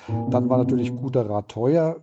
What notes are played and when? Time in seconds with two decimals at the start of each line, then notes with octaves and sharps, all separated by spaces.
0.08 A#2
0.27 B2
0.46 C3
0.64 B2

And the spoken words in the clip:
Dann war natürlich guter Rat teuer.